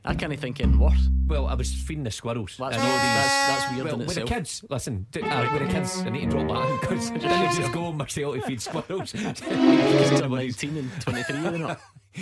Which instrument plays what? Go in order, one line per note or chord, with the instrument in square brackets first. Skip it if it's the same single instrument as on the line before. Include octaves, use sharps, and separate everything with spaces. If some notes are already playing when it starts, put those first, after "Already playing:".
[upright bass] D3
C2
[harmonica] C#4
[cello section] A4
F#3
D#2
C5
A#3
F4
[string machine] C4 D#4 E4 F#4 E5
C#3 G#4 D5 G#5 C#6